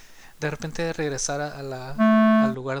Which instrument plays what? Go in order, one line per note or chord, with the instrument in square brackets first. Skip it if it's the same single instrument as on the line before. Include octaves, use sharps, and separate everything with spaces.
[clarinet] A3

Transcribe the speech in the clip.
de repente regresar a la, al lugar